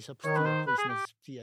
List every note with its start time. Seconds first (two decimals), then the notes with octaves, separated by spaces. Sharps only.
0.23 D#3 C#5
0.36 B4
0.46 C5
0.67 B4
0.78 G#4
0.89 G4